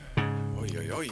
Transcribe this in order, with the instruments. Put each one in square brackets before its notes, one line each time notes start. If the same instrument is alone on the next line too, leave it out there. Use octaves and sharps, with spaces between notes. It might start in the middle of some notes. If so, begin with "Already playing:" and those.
[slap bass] G#2 C#3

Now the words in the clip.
Oj, oj, oj.